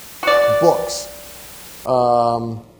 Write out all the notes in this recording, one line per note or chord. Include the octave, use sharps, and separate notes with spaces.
F#4 D5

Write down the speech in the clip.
Books. Um,